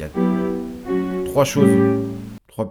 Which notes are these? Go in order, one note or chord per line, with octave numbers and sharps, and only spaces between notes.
F#3 B3 E4 G4
F#3 C#4 F#4
A2 G3 C#4 G4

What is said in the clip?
y a trois choses, trois